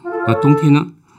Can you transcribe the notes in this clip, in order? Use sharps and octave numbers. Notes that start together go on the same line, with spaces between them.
F4
A4
F4
C#5
A4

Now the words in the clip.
那冬天呢？